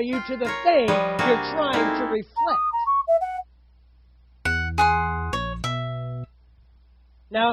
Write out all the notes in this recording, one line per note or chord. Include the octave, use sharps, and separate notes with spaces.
F4 G5
F4 A#4 C#5
F3 G3 B4 C#5 D#5
C3 G3 A#3 D4 F#4 G#4
G#3 A#3 C4 D#4 E4 A4
A#5
D#6
A#5
C#6
E5
F#5
E2 F#5
G#4 F#5 C6
A#1 C#5
B2 E5